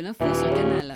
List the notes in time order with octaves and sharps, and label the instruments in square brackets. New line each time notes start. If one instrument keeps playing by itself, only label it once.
[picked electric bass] D#2 A#2 [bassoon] E3
[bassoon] C#3